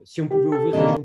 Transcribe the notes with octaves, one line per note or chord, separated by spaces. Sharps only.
G4
A4
C3 D#3 E3 A#3 D4 D#5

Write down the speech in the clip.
Si on pouvait ouvrir région